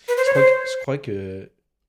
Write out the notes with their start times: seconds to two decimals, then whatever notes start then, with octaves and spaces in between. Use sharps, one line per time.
0.08 B4
0.17 C5
0.26 C#5
0.35 C5